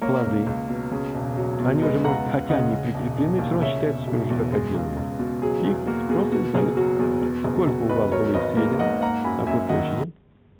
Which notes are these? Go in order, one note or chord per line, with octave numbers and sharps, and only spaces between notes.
A#3 A#4 C#5
C#2
C#2
B2
C#3
E1
F#3
E2
G#3 B4 D#5
C#2 F#5 A#5
C#2
C#3 D#5 F#5
C#3
E1
E1
D#2
C#3 C#5 E5
E1
E1 F#4
E2
G#3
C#2
C#2
B2
F#3 G#4
E2 G#4
A#3 F#4
B2 G#4
B2 F#4
F#1 G#4
F#3 F#4
E2 G#4
B2
F#1 G#4
F#1 F#4
E2 B4 D#5
F#3 A#4 C#5
G#1 B4 D#5
A#3 G#4
G#2 D#5 F#5
A#3 F#5 A#5
F#2 G#5 B5
F#2 E5 G#5
D#3 D#5 F#5